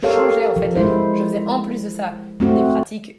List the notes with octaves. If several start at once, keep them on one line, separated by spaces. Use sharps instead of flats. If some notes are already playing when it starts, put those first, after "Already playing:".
G4 A4 A#4 C#5 F5
F3
G#3 E4 C5
A3 C4 F#4